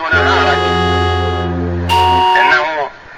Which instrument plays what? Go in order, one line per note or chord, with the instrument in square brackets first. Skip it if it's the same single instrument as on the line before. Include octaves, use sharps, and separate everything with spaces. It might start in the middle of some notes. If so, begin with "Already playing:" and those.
[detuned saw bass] F2 [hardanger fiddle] F#4 G#4
[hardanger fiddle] F#4 [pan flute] A#5